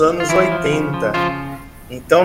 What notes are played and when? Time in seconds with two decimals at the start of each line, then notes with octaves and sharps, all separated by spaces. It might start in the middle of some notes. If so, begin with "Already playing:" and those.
0.20 F4
0.29 E3 F3 E4
0.51 F3
0.72 C#3
0.94 F3
1.14 C#3 F3 F4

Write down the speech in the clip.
anos 80. Então,